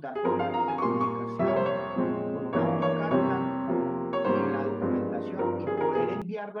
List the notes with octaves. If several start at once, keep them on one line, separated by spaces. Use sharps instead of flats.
G#4
G2 F3 C4 A#4
F5
A#5
G#5
C#6
A#2 G3 A#3 C6
C#6
F2 C3 G3 E5
C#5
C5
C#5
A#2 F3 G#3 C4
G2 E3 A#3 C#5
C#5
F2 C3 G3 C4 C#5
C3 F3 A#3
C#5
G#2 G3 A#3 C5
G2 F3 G#3 C4
G2 F3 C4 A#4
G#4
G#4
A#4
C3 F3 A#3 G#4